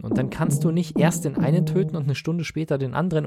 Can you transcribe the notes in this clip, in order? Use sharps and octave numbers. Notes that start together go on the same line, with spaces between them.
F#3
C#3
D#3
E3
D#3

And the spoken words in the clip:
Und dann kannst du nicht erst den einen töten und eine Stunde später den anderen.